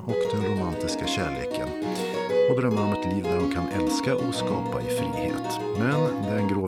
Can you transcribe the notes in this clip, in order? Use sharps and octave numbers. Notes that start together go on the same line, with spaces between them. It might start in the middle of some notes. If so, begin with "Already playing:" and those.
Already playing: G#2 F#3
G#4 B4
A#4 C#5
F#4 A#4
D#4 F#4
B3 D#4
A#3 C#4
C#4 F4
C#4 F4
B3
D#4 F#4
D#4 F#4
B2 F#3 F4 G#4
F#4 A#4
A#4 C#5
G#4 B4
G#4
D#4 F#4
F4 G#4
C#4 F4
C#4 F4
B3 D#4
A#3 C#4
B3
C#4 F4
A#2 F#3 B3 D#4
A#3 C#4
B3
B3
A#3 C#4
B3 D#4
C#4 F4
D#4 F#4
F4 G#4
C#4 F4
B3 D#4
C#4 F4
B3 D#4
A#3 C#4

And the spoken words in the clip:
och den romantiska kärleken och drömmar om ett liv där de kan älska och skapa i frihet. Men den grå